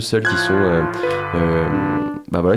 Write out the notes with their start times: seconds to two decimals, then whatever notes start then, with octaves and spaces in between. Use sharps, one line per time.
0.25 A2 F3 F4 F#6 G#6
1.03 G2 D3 B4
1.69 D4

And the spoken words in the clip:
seuls qui sont, euh, euh, bah voilà,